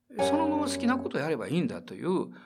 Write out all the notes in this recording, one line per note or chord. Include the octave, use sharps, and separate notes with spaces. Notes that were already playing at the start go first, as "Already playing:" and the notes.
F#2 G3 C#4 C#5 F#5 G#5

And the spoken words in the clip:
そのまま好きなことをやればいいんだという、